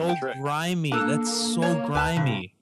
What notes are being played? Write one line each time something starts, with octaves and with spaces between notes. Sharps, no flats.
G5
A#3 D4 A4
C#5
D2 B4 G#5 A5
G2 C3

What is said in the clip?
from the trade. grimy. That's so grimy.